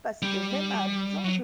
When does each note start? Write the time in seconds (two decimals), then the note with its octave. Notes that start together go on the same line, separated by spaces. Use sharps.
0.22 G3
1.24 F#3